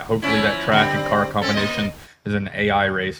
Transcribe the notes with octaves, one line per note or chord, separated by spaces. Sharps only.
F3 C#4 E4
D3 G3 C4
C4 C#4 A4
A#3 D#5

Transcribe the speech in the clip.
Hopefully, that track and car combination is an AI race.